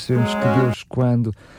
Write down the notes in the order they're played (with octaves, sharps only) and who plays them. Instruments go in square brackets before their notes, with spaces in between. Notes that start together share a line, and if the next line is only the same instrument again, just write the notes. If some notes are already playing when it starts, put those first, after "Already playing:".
[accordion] F#3 [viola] G#3
[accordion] C#4 F#4